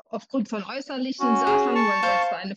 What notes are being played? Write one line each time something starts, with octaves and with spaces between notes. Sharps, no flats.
C#4 F#4
G#4
A5 C#6
C5 F5